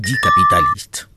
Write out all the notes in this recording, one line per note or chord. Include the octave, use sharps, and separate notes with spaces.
A#6
A6
D6